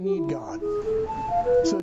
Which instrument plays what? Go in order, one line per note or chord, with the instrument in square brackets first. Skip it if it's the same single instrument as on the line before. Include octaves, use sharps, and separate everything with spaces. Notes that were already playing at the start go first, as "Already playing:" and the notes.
[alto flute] G4
E4
G#4
A4
A5
F5
B4
E4